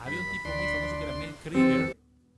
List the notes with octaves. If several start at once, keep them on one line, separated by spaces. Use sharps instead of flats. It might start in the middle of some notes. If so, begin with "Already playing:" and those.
B5
D2 D4 C6
F2 D#3 E3 C4 G4 A4